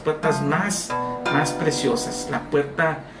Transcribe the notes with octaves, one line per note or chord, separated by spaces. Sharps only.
F3 G3 G#3 E5
B2 B3 D5
G3 D4 F4 D5 D#5 A#5